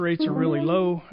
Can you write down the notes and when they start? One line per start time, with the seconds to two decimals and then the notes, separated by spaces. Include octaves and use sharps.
0.19 D#4
0.27 F#3
0.35 C4
0.44 E4